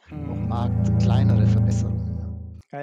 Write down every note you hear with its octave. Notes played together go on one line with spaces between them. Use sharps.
E2 A2 G3